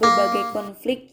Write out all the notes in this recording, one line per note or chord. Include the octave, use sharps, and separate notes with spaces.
A#3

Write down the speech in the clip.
berbagai konflik